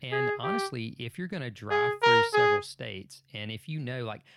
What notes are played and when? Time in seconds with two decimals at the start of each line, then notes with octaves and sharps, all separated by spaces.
0.12 G#4
0.43 G4
1.71 G#4
2.02 A#4
2.34 G#4